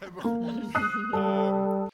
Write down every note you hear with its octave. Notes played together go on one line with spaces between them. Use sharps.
A#3
D#6 F#6 C7
G3 A4